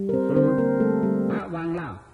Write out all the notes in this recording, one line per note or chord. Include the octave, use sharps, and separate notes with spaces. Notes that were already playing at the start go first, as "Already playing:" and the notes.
Already playing: G3
A#4
C4 C5
D3 C4 C5
A#3 A#4
G3 A3 A4
G3 G4